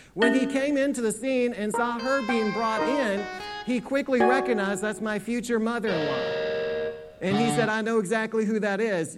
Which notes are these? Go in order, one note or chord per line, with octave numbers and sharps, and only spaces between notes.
C#4 G4 A#4 E5
A#4
C5
G5
D#4 A#4 D#5
F#4
G#4
F#4 D5 G#5
A#4 C#5 D#5
D3 F#5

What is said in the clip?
When he came into the scene and saw her being brought in, he quickly recognized that's my future mother in law. And he said, I know exactly who that is.